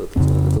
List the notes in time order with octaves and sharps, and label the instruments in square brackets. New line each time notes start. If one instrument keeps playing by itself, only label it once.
[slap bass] F2 C#3 C4